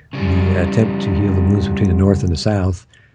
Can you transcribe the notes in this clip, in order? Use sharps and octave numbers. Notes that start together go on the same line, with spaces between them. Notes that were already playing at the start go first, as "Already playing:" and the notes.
C#3 G3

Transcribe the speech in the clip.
the attempt to heal the wounds between the North and the South.